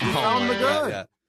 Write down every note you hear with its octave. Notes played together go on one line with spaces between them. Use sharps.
A2
D3
A3
G3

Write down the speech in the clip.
We oh found my the God, good. yeah.